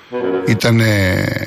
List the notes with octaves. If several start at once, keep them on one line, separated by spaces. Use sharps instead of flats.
B2
F#2
F#2